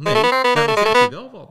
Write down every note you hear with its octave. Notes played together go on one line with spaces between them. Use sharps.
G#3
A3
B3
C4
B3
A#3
A3
G#3
A3
B3